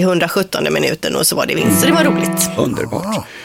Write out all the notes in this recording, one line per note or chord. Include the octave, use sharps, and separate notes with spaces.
E3 F#3 E4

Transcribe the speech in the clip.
117 minuten och så var det vinst. Mm. Så det var roligt. Underbart.